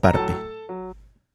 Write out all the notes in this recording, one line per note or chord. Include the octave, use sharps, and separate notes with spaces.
A#5
A2 F#3 A4 A5
F#3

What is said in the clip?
parte.